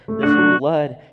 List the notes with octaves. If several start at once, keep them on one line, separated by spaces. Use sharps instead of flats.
A3
D4 F#4 F#5
F#3